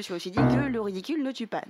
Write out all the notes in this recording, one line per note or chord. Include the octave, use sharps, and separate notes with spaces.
C2 B2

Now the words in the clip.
suis aussi dit que le ridicule ne tue pas.